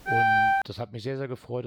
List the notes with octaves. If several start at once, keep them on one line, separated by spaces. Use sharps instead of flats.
G5